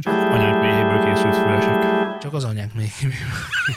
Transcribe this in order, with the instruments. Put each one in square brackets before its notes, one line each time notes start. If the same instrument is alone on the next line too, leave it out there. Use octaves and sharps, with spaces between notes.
[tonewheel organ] F#3 G3 A3 E4 G4 G#4